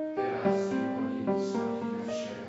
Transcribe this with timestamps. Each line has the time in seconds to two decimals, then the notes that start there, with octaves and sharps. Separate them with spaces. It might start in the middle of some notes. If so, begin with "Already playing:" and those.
Already playing: D#4
0.17 G4
0.45 G3
0.71 C4
0.99 C4
1.27 G3
1.54 A#3
1.81 A#3
2.08 D#5